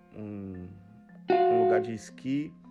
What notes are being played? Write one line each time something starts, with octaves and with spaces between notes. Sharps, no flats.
F#4 F5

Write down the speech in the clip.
um, um lugar de esqui,